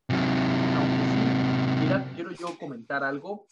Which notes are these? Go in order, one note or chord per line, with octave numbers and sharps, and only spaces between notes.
C3 F#3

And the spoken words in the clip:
Aunque sí, quiera, quiero yo comentar algo.